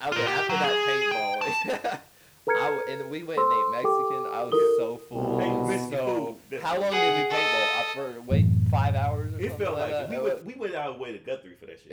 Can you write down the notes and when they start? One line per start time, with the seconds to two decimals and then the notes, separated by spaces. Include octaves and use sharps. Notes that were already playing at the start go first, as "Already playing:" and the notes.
0.12 F4 A#4
0.27 G4
0.49 F#3
0.64 G#4
1.11 G5
1.41 A5
2.47 A4 B4 A#5 F6 G#6 C#7
3.37 A4 C5 C6 E6
3.83 G4 A4 G5 D6
4.52 E4 G4 A4 A#4 D#6 G7
5.15 C2 B2
6.91 G#4 F#5
7.30 A4 D#5
8.31 F#2 A2 E3